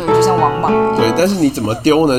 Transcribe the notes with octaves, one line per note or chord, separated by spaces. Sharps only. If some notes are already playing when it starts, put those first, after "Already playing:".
B2 F#3 E4 A4
C#4 F#4
A3 C#4
B3 E4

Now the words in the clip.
对，就像王莽一样。对，但是你怎么丢呢？